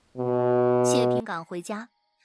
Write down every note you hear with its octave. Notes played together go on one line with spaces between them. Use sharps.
B2